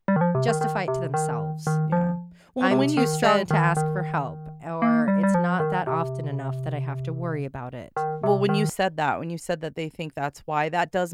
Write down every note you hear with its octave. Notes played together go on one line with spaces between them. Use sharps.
G3
D#3
F3
C3
D#3
D#3
C3
D#3
D#3
F3
C3
D#3
D#3
D#3
A#3
G3
G3
F3
D#3
C3
D#3
C3
D#3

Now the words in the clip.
justify it to themselves. Yeah. Well, I'm when too you strong said to ask for help, or it's not that often enough that I have to worry about it. well, when you said that, when you said that they think that's why, that does